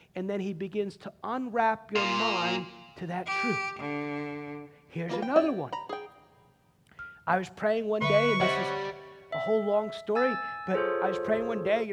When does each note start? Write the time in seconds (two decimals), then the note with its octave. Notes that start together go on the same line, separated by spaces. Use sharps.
1.96 A#2 F4
3.26 G4
3.80 D3
5.09 A#3 F4 B4
5.22 G5
5.36 C#4 G4 D5 G5
5.73 A#5 B5
5.89 G#4 G5
6.99 F6
8.01 D3 B4 E5 C#6
8.40 G3 C4 C#5 D#5 E5 F#5
9.32 E5
10.15 G#5 E6 A6
10.74 F4 G#4 A4 C5 C#5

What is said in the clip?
and then he begins to unwrap your mind to that truth. Here's another one. I was praying one day, and this is a whole long story, but I was praying one day, you